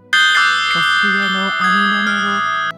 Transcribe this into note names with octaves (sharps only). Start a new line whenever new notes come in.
D#6 F#6 G6 A6 C7 G7
D6 E6 F#6 G6 A6 C7
C7
G7
D#6 G#6
F6